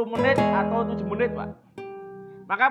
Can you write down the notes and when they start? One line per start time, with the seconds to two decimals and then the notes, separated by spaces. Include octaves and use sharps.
0.15 E2 G#2 B4
0.38 E2 G#3 G#4 C#5 D#5 G#5
1.78 G4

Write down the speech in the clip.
menit atau 7 menit, Pak. Maka